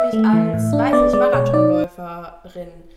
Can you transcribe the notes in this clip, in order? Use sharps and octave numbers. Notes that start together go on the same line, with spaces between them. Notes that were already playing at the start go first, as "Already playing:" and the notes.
Already playing: E5
A3
E3
A2
D4
B3 D5
G#3 D5
B2 C#5
D#4 D5